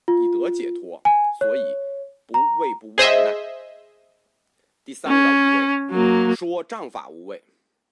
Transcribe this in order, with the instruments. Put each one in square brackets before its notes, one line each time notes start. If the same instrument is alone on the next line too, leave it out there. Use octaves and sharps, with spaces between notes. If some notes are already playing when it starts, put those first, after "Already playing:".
[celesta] F4
G#5
C#5
A#5
[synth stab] G#4 C5 D#5 E5
[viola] C#4
F#3 A#3